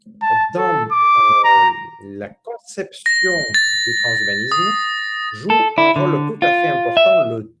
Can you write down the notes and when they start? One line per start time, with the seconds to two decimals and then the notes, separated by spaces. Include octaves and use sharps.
0.22 A5
0.57 A4
0.92 D6
1.44 A#5
3.06 A#6
3.54 A6
4.52 D#6
5.50 A4
5.78 E4
5.96 D3
6.42 F4
6.97 E5